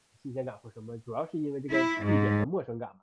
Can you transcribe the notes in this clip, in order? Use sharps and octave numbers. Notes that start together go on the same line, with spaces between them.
E4
G#2